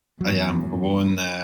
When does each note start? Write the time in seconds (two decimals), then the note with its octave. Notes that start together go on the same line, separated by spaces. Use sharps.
0.21 E2 F#3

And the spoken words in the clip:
Ah ja, gewoon